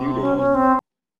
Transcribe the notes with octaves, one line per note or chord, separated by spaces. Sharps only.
C#4
C#4
C4